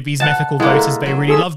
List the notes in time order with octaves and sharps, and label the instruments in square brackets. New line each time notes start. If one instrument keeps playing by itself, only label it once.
[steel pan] D#5 F#5 [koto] A5
[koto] G#3 A#3 [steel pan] E4 F#5 D#6
[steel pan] A4 A#4 A#5
[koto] F#3
[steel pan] G#4 A4 E6